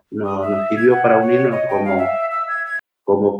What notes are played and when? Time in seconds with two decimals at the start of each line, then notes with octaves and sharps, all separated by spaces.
0.25 D#6
0.42 E5
0.77 G#6
0.91 F#5
1.21 C#5
1.52 D#5
1.69 G5
1.85 F5
1.98 E5
2.31 E6
2.48 G#6
2.66 G#6